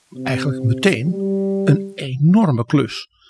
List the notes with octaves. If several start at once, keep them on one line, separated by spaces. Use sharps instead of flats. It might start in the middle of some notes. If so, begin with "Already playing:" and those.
C3
G3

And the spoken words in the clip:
eigenlijk meteen een enorme klus.